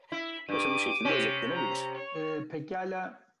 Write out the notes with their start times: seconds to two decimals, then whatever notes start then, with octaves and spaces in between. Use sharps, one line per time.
0.12 E4 B6
0.49 G2 D6 D#7
1.05 C3 C#4
1.54 A#5
1.95 C#5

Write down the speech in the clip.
İşte bu şekilde özetlenebilir. Ee, pekala